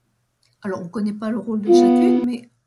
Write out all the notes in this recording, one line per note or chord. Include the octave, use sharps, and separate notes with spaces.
B3 F4